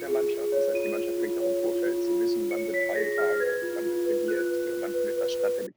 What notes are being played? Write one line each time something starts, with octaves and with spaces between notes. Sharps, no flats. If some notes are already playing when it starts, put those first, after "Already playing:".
Already playing: F4 C#7
G#4
G#4
C#5
F4 D#7
F4
F4
C#5
F4
F4
F4
F4
C#5 C#7
C#5 B6
G#4 A#6
G#4 F6
B4 G#6
F4
F4
B4
F4 F#6
B4
F4
B4
B4
B4